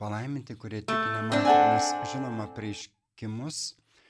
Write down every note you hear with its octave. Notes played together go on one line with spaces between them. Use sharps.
A3
C4 D4
A4 F#5 G#5